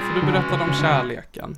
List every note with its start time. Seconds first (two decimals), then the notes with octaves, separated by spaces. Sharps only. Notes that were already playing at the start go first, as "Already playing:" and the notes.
Already playing: A#2 G3 C4 F4 G#4
0.22 D3
0.32 C#3 E3 G#3 C#4 F#4
0.49 C#3
0.67 C#3
0.79 D3
0.90 C#3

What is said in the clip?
För du berättade om kärleken.